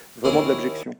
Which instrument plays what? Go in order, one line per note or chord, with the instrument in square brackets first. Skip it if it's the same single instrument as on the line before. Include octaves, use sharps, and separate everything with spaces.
[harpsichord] D#2 A#3 E4 G#4 C#5 D#6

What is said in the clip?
vraiment de l'abjection.